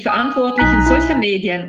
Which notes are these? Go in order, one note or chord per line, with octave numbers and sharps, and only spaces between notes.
G#5 D#6
B1 D#4 G#5 A#5 F#6 B6
E4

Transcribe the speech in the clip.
Verantwortlichen solcher Medien